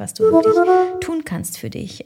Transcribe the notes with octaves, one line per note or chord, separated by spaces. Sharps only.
A4
E4
A4
F4
F#4